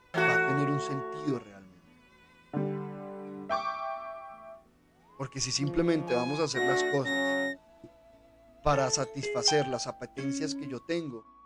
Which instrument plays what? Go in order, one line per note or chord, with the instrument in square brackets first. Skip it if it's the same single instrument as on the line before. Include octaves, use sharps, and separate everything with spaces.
[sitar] E3 A3 F#4
[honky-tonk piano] D3 G3
E5 G5 C#6 D6
[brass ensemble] C#2 F3
[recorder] G#5
[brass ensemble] A3 D4 F#4 [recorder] A#6
[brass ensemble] C#3 F#3 C#4 [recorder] A#6
[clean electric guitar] A4
G#4
G5
C#4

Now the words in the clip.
va a tener un sentido realmente. Porque si simplemente vamos a hacer las cosas para satisfacer las apetencias que yo tengo,